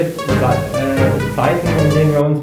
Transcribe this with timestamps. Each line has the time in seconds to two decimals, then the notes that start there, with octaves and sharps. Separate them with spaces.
0.18 C#5
0.29 A1 G2 D#3 G#3 C5
0.51 C#5
0.74 D5
0.97 A1 G2 D#3 G#3 A#4
1.20 B4
1.44 C5
1.65 A1 G2 D#3 G#3 D5
1.78 C#5
1.90 D5